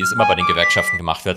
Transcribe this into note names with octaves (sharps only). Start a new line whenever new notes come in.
F6
G#5
D6
B6